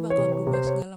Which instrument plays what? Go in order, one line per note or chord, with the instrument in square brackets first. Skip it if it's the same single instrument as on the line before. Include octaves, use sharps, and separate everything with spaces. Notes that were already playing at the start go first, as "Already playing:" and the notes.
Already playing: [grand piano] E3
C#5
C3
C#5
C3
C5
C#5